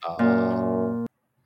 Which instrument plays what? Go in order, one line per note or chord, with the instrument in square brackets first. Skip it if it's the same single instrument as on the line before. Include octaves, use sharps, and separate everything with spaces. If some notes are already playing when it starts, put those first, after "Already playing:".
[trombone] F#2 [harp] A#2